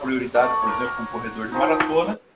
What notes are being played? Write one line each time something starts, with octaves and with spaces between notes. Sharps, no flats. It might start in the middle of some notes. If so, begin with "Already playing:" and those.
A3 D5 F#5
A#4 C#5
A#5
D#3 F3 D#4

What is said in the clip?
prioridade, por exemplo, um corredor de maratona,